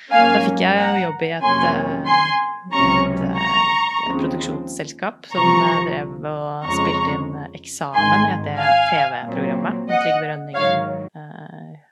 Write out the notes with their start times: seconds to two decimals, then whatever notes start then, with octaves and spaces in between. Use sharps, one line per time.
0.11 G#2 F#3 A#3 C#4 F5 G#5
0.77 F#5 A#5
1.42 F2 C3 F#3 A#3 C#4 G#5 C6
2.07 G#5 C6
2.72 C#2 C3 F#3 C#4 A#5 C#6
3.38 A#5 C#6
4.03 D#2 C#3 F3 G#3 C4
5.33 C2 C3 F3 A#5 C#6
6.63 F2 C#3 F3 G#3 A#5 C#6
7.94 G#1 G#2 D#3 G#5 C6
8.59 F5 G#5
9.24 A#2 F#3 C4
9.89 D#5 F#5
10.54 G#2 D#3 F#3 C#5 F5